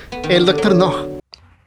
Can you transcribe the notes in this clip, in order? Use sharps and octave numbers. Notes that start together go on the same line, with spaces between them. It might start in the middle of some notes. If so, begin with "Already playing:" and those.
B3
D#3
D4
D3
F#3